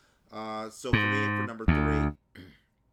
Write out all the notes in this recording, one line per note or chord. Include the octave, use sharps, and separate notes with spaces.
G#2
D2